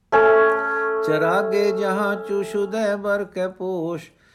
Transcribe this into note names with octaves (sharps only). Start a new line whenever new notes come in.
A3 C#4 A4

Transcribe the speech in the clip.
ਚਰਾਗੇ ਜਹਾਂ ਚੁਸ਼ੁਦੈ ਬਰ ਕੇ ਪੋਸ਼,